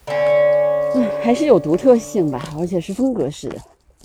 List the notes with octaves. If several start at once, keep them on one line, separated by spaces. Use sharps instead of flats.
D3 C#4